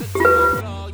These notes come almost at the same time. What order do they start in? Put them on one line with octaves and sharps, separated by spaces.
G4 F4 B4